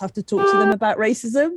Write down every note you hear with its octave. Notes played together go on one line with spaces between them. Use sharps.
G4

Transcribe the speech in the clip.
have to talk to them about racism.